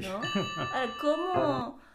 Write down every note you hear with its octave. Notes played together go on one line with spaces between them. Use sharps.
D6 A6 F#7
C3 G#4